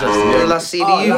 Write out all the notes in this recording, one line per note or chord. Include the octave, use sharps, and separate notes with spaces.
G#2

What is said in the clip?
interesting, yeah. the last CD Oh, you yeah.